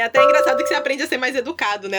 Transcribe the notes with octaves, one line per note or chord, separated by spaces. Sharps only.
C5 D5 C#6 E6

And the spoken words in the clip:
é até engraçado que você aprende a ser mais educado, né?